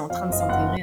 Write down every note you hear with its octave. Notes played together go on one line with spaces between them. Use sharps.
F2 F5
F#1 D#5
F5
F#1 F#5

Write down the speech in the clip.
en train de s'intégrer